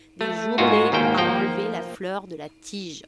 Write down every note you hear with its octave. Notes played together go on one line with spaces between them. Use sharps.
A3
G#2 G#3 F4 F#4
D#2 G#2 A#3 G5
F3 A#3 G5